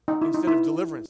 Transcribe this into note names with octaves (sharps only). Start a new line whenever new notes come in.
D#4
E4
D#4
E4